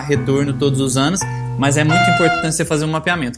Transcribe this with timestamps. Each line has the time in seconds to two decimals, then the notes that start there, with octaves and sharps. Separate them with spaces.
0.15 A2 C3 B3
1.21 B2 A#4 A5
1.90 F5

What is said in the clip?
retorno todos os anos mas é muito importante você fazer um mapeamento.